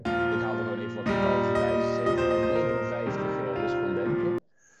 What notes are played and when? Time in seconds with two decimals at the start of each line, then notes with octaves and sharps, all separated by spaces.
0.05 A#2 F3 F4
1.06 A#2 G3 D#5
1.55 D#5
2.05 F3 D#5
2.09 A#2
2.18 C5
2.30 D#5
2.43 C5
2.55 A#4
3.06 C3 D#3 G3
3.56 F4
4.05 A#2 F3